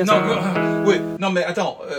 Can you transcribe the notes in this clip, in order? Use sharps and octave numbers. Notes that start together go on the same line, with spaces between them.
D#3 F#3
E3 G#3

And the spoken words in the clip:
Oui, non, oui, non, mais attends,